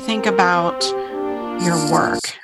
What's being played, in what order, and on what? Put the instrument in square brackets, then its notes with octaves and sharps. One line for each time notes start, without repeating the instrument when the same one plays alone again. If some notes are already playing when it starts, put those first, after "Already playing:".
Already playing: [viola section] C4
[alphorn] A#4
G4
[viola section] A#3 D4 [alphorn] G4
[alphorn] F4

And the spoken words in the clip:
think, about your work